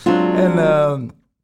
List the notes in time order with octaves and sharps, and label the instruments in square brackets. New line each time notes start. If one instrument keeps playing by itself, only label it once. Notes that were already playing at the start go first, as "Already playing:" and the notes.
[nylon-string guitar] F#3 G#3 C4 D4 F4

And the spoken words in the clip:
En ehm,